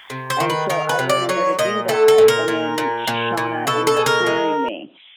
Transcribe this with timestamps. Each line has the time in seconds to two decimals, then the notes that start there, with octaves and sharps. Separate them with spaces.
0.10 C3
0.30 C5
0.40 D#3
0.50 B4
0.70 D#3 A#4
0.89 B4
0.99 C3
1.10 D5
1.29 F#3 C#5
1.59 A#2 D#5
1.88 A3 A4
2.08 A4
2.18 A#2
2.28 A#4
2.48 A#2
2.78 A#2
3.07 A#2
3.37 A#2
3.67 B2 A4
3.87 A4
3.97 G#3
4.06 A#4
4.26 G#3